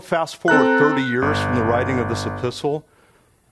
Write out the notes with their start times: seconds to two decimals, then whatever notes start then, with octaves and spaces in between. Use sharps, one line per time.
0.48 C4 A4 A#5 F#6
1.22 G1